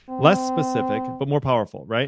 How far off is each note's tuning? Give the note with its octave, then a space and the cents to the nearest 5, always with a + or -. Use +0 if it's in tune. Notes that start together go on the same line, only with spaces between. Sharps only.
C4 -25